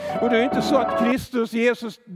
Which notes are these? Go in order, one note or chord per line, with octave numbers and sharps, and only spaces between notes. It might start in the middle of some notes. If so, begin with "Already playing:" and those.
Already playing: F#2 B3 D5
F#5
E5
E2 D3 F#3 A3 F#5
E5
C#5